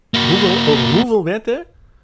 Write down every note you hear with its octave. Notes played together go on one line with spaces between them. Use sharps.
A#3 F#4